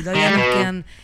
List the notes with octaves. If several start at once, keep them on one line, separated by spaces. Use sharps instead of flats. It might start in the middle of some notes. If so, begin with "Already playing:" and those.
D#3
G3
B2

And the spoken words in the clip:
todavía nos quedan